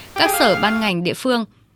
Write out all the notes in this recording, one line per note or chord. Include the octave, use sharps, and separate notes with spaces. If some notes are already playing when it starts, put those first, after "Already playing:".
G4
G#4
F5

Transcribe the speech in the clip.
các sở ban ngành địa phương.